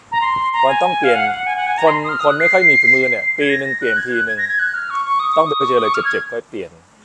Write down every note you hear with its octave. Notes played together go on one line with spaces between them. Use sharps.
A#5
C6
A#5
G#5
F5
F#5
F#5
G#5
F#5
G#5
A#5
C6
D#6
F6
D#6
F#6
C7
G#6
A#6
A#6
F#6
G#6
F#6
G#6
A#6
G#6
F#6
F6
C#6
C#6
D#6
C#6
D#6
C#6
D#6
C#6
F6
G#6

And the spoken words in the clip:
มันต้องเปลี่ยนคนคนไม่ค่อยมีฝีมือเนี่ย ปีหนึ่งเปลี่ยนทีหนึ่งต้องไปเจออะไรเจ็บๆก็เปลี่ยน